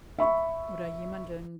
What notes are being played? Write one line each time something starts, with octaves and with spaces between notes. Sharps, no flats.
E5 B5 C#6